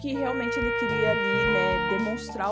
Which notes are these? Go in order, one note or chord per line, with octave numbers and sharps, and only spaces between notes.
A#4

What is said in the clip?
que realmente ele queria ali, né, demonstrar